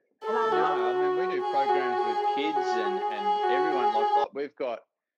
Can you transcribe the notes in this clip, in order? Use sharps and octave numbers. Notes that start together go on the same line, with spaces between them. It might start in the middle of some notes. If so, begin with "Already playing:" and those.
A4
F#4
F#4
G#4
F#4
G#4
G#4
F#4
G#4
G#4
F#4
G#4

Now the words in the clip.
And I no, I mean we do programs with kids and and everyone. Like like we've got